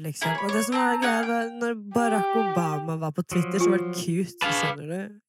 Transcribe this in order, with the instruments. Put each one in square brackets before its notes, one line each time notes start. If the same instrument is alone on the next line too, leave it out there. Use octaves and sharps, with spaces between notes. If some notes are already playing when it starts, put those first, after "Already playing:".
[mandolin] E4 G#4 A#4
C#5 B5
C#5
C4 A5 A#5
D#4 G#4 F5 F#5
G5
[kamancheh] G4
[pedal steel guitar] F3 F#3
[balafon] F4
[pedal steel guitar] G#4 A5 [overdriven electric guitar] B4 F5